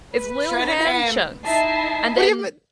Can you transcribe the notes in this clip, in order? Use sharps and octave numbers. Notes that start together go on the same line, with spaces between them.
B4
D#4 E4 D#5 E5 A5 C7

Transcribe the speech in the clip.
It's little ham, ham. chunks. And then you mean?